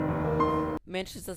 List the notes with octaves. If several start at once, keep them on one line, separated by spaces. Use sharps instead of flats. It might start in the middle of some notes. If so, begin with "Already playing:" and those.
Already playing: F1 D#3 C4
D#2
A#3
D#3 C6